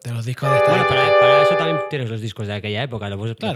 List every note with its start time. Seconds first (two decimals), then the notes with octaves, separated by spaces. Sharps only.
0.45 G4 G#4 B4 D5